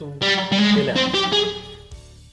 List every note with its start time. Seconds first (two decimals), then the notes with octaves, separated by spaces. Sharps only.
0.22 G3
0.52 G3
0.59 G#3
0.96 C4
1.14 G4
1.32 G#4